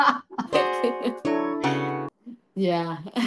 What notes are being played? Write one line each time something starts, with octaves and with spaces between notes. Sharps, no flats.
F#4 G#4 C5 D5
F#3 D4 E4 A4 C#5
C#3 B3 F#4